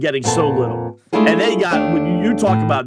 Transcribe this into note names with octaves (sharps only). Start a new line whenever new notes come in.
F2 A#2 B3 A4 A5
G#3 A3 D4 E4 F4 G#4
D#2 A3 D4 F5 G5
A2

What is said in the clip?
getting so little. And they got, when you talk about,